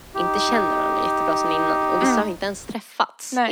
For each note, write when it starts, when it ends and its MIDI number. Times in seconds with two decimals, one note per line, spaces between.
0.15 2.36 63
0.15 2.19 67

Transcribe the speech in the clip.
inte känner varandra jättebra sedan innan. Och vissa har inte ens träffats Nej.